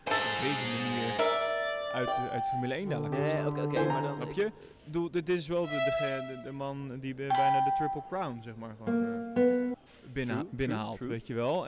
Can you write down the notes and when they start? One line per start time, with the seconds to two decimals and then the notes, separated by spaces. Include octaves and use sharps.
0.07 C#3 G#4 A4 C5
1.19 A#4 D5 E5
2.07 G5
2.79 D3
3.12 G4
3.75 E3 C5 G#5
3.90 A#5
5.66 E5
7.30 G5 B5
8.87 A#3
9.36 B3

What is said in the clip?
op deze manier uit, uit Formule 1 dadelijk Nee, oké, oké, maar dan... Snap je? Ik, Doe, dit is wel de, de, de, man die bijna de Triple Crown, zeg maar, gewoon uh, binnen, binnenhaalt, weet je wel.